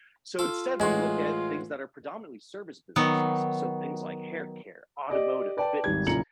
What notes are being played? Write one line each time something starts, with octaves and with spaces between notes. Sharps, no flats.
F4 A4
A1 G#3 F#4 C6
D#3 F#3 B3
G4 D5 D#5
B4 D5 G5 A5
G#1 G3 G#6
F#1 A#2 F4 A#5 C#7 F#7